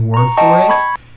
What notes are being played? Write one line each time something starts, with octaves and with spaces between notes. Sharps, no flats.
A#5 C#6
D#5 G5 A5 C#6
B5 C#6 G#6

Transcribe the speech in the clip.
word for it,